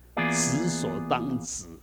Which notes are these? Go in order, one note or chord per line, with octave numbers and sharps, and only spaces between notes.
E3 A#3 B3 F4 G#4 D5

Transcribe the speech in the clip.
止所当止，